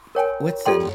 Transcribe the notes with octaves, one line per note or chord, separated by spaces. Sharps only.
A#4 C#5 G5 G#5
F4 G4 A4 D5 G5 C6